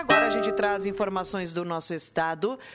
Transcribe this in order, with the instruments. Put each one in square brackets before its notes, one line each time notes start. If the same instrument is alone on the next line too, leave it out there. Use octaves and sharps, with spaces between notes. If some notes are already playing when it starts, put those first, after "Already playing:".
[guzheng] G4 D#5 E5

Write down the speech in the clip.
Agora a gente traz informações do nosso estado,